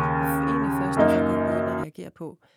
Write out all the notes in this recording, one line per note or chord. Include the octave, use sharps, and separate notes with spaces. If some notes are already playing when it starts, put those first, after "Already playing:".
Already playing: D#2 C#3 A#3 C#4
F#2 F#3 A#3 D#4